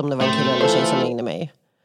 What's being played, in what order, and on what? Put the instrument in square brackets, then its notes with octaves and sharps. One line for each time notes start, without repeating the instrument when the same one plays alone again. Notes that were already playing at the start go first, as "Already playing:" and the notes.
[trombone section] F#2 C4 C5 [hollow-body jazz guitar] A2 [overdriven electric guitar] A3
[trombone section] E3 F4 A4 [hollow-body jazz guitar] C5